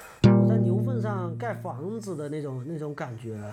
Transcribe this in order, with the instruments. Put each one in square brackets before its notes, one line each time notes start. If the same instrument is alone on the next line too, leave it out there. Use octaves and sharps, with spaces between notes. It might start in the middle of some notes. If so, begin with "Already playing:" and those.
[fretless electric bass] A#2 G3